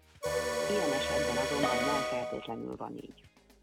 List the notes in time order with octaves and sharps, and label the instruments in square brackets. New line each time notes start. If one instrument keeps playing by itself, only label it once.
[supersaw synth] D#2 B4 C#6 [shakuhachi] D5
[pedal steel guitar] D#5 F#5 D#6